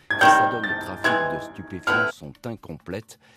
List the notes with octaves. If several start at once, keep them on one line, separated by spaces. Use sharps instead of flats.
G#6
C3 D#3 G3 G6
A6
C3 E3 G#3 G#6
D3 G3 B3 E4 F6